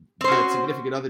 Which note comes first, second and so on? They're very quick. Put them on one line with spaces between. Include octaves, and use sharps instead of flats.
C4 C5 C#4 F#4